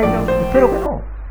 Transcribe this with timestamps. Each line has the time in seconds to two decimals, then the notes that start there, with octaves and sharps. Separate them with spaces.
0.03 A#1 A2 F3 D5
0.28 C5
0.54 G4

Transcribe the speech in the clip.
ellos? Espero que no.